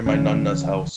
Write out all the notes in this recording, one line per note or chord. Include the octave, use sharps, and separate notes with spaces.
D3 E3 F3 C#4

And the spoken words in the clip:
my nunna's house